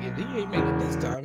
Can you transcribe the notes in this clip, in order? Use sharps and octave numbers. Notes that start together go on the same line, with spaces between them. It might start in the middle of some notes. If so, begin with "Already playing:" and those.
Already playing: B1 B2
E1 E2 C#3 E3